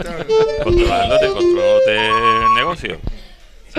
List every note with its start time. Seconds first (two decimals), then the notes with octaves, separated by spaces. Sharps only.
0.28 A4
0.47 D5
0.65 F4
0.89 F5
1.08 D#5
1.22 G4
1.38 F4
1.57 C5
1.97 A#5
2.09 C#6
2.24 C#6
2.44 C#6